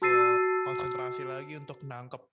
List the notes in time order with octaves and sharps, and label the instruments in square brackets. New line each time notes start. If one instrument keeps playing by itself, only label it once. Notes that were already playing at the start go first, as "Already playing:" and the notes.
[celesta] F#4 A5 E6 A6 C7 D#7